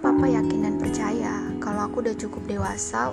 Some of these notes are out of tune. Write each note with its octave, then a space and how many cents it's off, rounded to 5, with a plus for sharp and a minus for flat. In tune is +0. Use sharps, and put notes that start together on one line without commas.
D4 +0 F#4 +20 A#5 +0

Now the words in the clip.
papa yakin dan percaya kalau aku udah cukup dewasa